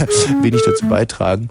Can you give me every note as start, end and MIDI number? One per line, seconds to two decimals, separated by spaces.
0.08 0.27 68
0.28 0.45 61
0.53 0.76 69
0.81 0.94 57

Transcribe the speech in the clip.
wenig dazu beitragen.